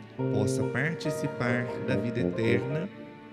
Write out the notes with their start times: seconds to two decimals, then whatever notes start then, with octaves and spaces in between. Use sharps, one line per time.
0.19 C3 A#4
0.62 A#4
1.05 A#4 D#5
1.26 A#4
1.43 D#5
1.47 G4 C5
1.68 A#4 D#5
1.90 G2 A#4 D#5
2.19 F2
2.33 C5
2.42 A#4
2.47 G2
2.52 G4
2.61 A#4
2.70 D#5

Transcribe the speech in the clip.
possa participar da vida eterna